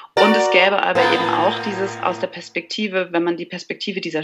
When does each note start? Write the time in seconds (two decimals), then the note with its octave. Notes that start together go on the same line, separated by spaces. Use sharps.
0.17 F#4 A#4 D5
0.95 A2 A#3 B3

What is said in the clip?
Und es gäbe aber eben auch dieses aus der Perspektive, wenn man die Perspektive dieser